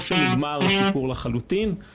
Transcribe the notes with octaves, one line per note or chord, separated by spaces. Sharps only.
F#3
F#3
G3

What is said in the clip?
שנגמר הסיפור לחלוטין,